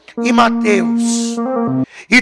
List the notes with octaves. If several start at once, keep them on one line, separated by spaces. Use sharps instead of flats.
A#3
A#3
C4
A#3
C3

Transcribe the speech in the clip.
e Mateus, e